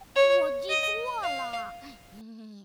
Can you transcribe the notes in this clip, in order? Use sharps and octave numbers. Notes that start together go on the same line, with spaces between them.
C#5
D#5
F5